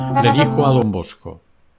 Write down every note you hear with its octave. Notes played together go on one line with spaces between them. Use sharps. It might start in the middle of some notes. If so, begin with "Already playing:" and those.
Already playing: C3
C3
C#4
C3 C#4
D4
A3
C3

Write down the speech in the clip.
le dijo a don Bosco